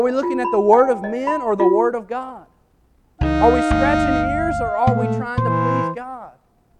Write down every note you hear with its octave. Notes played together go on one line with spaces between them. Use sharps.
F4
B5
G5
D#5
B5
F4
C#2 C#3 E3 D#4 F5
G1 D2
A#2 G#3 A3
A#2 E3 C5